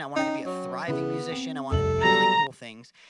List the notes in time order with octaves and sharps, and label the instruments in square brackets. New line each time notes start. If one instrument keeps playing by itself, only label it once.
[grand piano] C#4 G5 [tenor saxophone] D#4
[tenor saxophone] F#3
[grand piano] C#3 E4 G#4 [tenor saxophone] B3
[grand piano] C4
[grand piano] F1 C2 F#7 [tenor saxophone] A4
[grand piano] F#3 G3 B3 [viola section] A#5